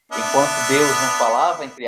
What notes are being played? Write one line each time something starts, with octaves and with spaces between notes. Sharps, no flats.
B3 D4 E5